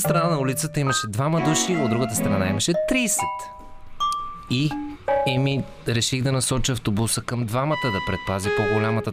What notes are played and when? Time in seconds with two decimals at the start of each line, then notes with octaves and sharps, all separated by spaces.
0.05 D#3 D5
0.87 D#6 G6
1.36 A#3 B3 C#4 E4 F#4
1.73 A3 E5 F5
2.14 E3 G#3 B3 C#4
2.74 D#5
3.19 G5 B5
4.00 D6
4.71 D4
5.08 C#5 D5 G#5
7.71 B5
8.44 G#4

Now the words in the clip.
страна на улицата имаше двама души, от другата страна имаше 30. И Еми, реших да насоча автобуса към двамата, да предпази по-голямата